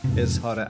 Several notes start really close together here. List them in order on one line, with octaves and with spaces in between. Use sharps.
C3 G#2 F2